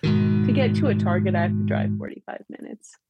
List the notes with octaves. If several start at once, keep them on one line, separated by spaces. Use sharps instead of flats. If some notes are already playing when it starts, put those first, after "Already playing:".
G#2 B2 D#3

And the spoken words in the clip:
To get to a Target, I have to drive forty-five minutes.